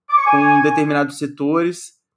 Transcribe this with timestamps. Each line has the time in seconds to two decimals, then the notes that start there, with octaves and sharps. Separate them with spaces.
0.10 D6
0.18 C#6
0.26 G#5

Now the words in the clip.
com determinados setores